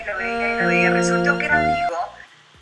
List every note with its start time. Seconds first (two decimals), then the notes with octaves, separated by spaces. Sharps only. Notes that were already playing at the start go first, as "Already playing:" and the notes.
0.20 A#3 F6
0.61 F3
1.50 D#2 F5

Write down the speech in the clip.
y lo veía y lo veía. Resultó que era amigo